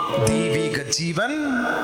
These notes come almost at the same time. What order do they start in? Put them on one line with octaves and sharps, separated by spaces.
D#4 C#5 F4 A4 A3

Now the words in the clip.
ദൈവിക ജീവൻ